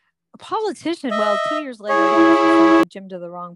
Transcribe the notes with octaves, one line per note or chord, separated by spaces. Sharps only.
D#5 E5
E4 G#4 C#5